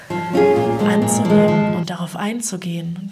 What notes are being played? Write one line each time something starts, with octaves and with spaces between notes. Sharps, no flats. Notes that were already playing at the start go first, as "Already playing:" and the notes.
F3
C#4 F4 G#4
A#2
F3 G#3
A#2
F3 G#3
F3